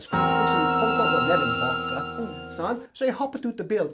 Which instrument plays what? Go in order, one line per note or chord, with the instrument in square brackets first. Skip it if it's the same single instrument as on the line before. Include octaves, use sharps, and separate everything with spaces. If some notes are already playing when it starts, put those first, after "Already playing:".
[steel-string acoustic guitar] E2 F#4 [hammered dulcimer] C4 A#4 [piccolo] E6 [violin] F6